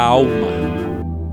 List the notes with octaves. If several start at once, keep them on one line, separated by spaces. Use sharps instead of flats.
G2 D3 F3 B3 D#4
G4
F4
D#4
F4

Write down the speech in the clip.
alma.